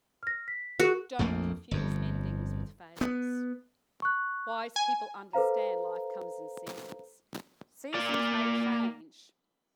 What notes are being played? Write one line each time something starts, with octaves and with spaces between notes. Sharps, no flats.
F6 A#6
B6
F#4 G#4 A#4
A#1 F2 A3 A#3
G1 F2
B3
C#6 F#6
G#5
A4 B4 C5 F5 A#5
A#3 D5